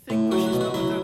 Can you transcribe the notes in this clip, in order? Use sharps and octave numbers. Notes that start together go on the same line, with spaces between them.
A2
F#3 F#4
F#4
B2
F#4
F#3 E4